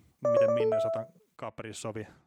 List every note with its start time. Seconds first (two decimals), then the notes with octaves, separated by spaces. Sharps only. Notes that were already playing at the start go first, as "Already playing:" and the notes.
0.25 D5
0.37 C#5
0.48 D5
0.60 A4
0.72 E5